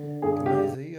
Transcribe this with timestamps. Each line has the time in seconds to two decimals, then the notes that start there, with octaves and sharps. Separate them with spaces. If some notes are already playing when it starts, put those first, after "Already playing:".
Already playing: D3
0.22 G2 G#4
0.46 G4
0.53 G#3